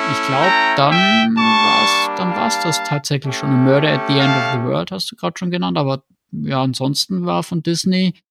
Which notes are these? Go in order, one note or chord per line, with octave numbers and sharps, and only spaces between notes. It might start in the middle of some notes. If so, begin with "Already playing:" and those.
Already playing: A3 C#4 E4
G5 A#5
E5 G5
G3 A#3 D4 A5 C#6
F5 A5
A3 C#4 G4
F5 A5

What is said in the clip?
Ich glaube, dann war's, dann war's das tatsächlich schon. A Murder at the End of the World hast du gerade schon genannt. Aber ja, ansonsten war von Disney